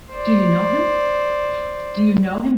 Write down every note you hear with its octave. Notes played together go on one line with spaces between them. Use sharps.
C5 D5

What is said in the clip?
Do you know him? Do you know him?